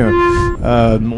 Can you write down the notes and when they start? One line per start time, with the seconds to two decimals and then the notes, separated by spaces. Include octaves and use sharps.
0.05 F4